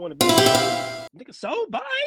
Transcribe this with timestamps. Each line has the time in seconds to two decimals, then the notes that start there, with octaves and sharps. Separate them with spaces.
0.21 F4
0.29 E4
0.38 G4
0.46 E5
0.55 F5